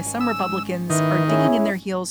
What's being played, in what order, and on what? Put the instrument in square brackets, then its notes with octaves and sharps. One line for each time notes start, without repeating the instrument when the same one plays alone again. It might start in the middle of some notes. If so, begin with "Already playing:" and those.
[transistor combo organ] E6
[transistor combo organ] D#3 [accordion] E4 B4
[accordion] C#4 E4 G#4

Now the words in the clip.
some Republicans are digging in their heels